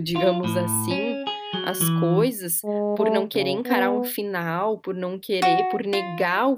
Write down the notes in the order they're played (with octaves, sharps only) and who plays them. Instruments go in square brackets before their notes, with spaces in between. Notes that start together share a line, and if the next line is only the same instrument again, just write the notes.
[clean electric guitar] F4
A2
C#4
G#4
F#3
E3
[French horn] G#3
A3
C#3
B3
[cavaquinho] F#4
F4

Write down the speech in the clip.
digamos assim, as coisas, por não querer encarar um final, por não querer por negar o